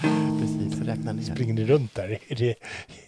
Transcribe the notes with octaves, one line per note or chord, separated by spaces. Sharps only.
A2 D#3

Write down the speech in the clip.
precis. Räkna ner. Springer ni runt där i,